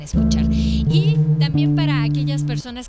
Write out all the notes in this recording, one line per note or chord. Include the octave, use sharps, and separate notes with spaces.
C#2 E3 F3 A3
D3 D#3
D3 D4